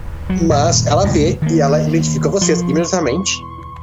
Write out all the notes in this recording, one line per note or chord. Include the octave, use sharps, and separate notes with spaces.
F#3
D#1 G2
D1 C#2 G2
D#3 A#3
F3